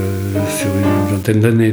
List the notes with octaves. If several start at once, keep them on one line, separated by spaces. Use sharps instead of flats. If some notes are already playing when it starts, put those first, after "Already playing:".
Already playing: F4
D3 G3 D#4
C#4
A#2 F3 G#3 D4